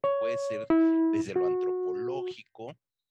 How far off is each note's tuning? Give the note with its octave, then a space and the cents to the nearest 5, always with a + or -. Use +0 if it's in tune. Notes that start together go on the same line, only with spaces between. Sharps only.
C#5 +10
E4 -20
F#4 -20